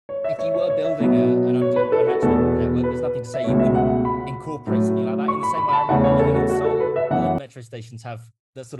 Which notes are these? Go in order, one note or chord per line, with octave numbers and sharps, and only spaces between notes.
C#5
E5
C#5
C#5
C#5
E5
B2 F#3 B3
C#5
B4
A4
F#4
E2 B2 B3 A4
B4
E5
C#2 B2 F#3 A3 C#5
E5
F#5
B5
A2 F#3 A3
C#6
B5
B5
B5
A5
E2 C#3 A3 F#5
C#5
A4
F#4
F#4
A4
B4
E5
F#2 E3 B3 F#5